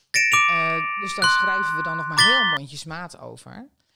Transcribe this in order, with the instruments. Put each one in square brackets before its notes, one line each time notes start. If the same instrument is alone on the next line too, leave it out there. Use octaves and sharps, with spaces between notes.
[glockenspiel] A6 A#6 C#7 D7 E7
D6 D7 F7
C6 F#6
A#5 D6 A6 B6 G7